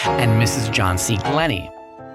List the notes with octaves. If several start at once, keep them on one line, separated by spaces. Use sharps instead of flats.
D#2 C#3 F#3 A#3 C#4 G#5 A#5
D#3 F#5 G#5